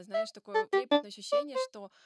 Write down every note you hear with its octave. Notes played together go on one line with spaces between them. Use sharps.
E5
A4
G4
D4
D5
C5